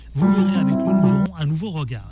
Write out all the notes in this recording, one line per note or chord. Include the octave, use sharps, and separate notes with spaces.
G3
G3
C4
E4
G3
G3